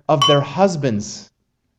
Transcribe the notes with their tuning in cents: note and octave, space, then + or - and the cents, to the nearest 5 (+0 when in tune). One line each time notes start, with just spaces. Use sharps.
C#6 +15